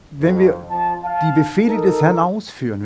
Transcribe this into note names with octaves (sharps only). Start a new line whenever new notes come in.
F2
F3 A5
F5 A5
D#4 A4 A#4